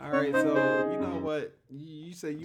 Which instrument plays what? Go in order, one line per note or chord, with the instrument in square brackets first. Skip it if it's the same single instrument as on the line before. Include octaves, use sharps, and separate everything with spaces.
[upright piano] C#3 [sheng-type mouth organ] C#5
[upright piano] D#4 [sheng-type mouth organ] C5
[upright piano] G#4 [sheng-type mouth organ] C5
[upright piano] G#4
F#2